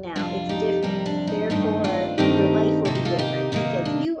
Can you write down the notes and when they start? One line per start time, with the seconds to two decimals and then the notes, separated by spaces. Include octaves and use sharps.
0.16 F2 C3 G3 D4 F4
0.49 D#4 G4
0.82 F2 C3 G3 G4 A#4
1.06 D4
1.27 D#4
1.50 G2 D#3 A3 C4 D#4
1.84 D4 F4
2.18 G2 D#3 A3 C4 D#4 G4
2.85 C3 D#3 A#3 A4
2.95 G4
3.05 F4 A4
3.18 D#4 G4
3.52 C3 D#3 A#3 D#4
3.85 D4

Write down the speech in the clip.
now. It's different. Therefore, your life will be different because you